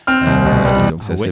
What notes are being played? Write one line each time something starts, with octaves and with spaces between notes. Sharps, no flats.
C4 F6
C2
B2
G3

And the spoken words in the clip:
Euh, et donc Ah c'est assez ouais.